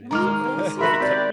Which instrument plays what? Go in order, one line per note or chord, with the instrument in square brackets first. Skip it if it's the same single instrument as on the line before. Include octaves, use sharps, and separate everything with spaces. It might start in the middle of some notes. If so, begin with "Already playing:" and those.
[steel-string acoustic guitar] D#3 G#3 [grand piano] A#5 D6 F6
[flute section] F#4 B5 C6 [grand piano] A#4 E5
[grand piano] C4 [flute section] G4 D5